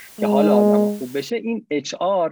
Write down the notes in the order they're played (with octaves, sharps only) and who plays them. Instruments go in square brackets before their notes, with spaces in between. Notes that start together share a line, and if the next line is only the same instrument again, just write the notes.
[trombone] G#3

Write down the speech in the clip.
که حال آدم خوب بشه این HR